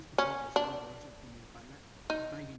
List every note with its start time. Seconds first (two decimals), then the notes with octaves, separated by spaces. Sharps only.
0.18 C#4
0.56 D4
2.10 D#4